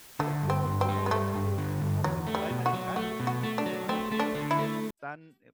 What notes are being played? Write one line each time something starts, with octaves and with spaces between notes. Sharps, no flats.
D3 A3
G2
C4
G2
C4
G3
B3
G2 A3
G2
D3
G2
E2 F#3
A3
G3
B2
F#4
F#3
A3 F#4
B2
F#4
A3
D4
F#3
A3 C4
A3
D4
D3
E4
A3